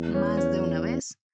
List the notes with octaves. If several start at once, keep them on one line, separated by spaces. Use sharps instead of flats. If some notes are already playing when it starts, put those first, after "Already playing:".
Already playing: E2
C#4
C#4